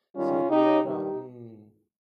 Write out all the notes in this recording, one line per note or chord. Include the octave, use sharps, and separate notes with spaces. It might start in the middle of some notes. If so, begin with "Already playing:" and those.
G#2 D#3 G3 C#4 F4
D#4 G4
G2 D#3 G3 D#4 G4